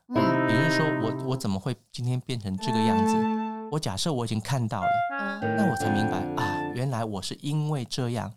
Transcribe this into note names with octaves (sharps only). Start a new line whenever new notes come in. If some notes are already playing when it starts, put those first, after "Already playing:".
C3 D#4 E4
A3 A5
F5
C#4
A2 D#3 G5
F2 D3
A5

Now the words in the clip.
嗯，也就是说，我我怎么会今天变成这个样子？我假设我已经看到了，嗯，那我才明白啊，原来我是因为这样。